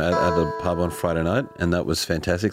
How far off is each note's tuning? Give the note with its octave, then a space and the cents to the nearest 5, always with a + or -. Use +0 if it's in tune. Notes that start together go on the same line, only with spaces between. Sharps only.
A3 +0 E4 +0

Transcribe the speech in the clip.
at, at a pub on Friday night, and that was fantastic.